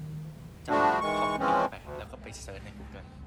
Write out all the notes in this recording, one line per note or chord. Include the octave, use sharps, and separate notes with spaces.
F3 G3 A3 D4 F#4
D#3 E3 G#3 C#6
E3 F3 G#3 C4 C#4
D2